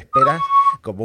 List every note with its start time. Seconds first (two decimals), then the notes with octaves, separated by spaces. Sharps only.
0.14 D#6
0.19 E6
0.24 C#6